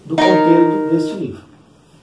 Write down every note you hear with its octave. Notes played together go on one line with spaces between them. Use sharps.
D#4 A#4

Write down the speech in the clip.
do conteúdo deste livro,